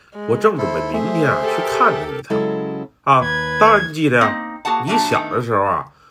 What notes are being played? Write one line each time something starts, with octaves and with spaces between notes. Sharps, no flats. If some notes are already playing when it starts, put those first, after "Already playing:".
G#3
E4 A4 C5
A3 G#4 C5 E5
G4 A4 A#4
C#3 F#3 G#3 C#4 E4 A4
D#2 B4 G#6
A#3 C4 D#4
A#3 F#4 G#4 F#5 A5
A#2 F#3 D4 G4 E5 A5
D#3 A3 B3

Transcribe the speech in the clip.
我正准备明天啊去看她一趟。啊，当然记得呀。你小的时候啊，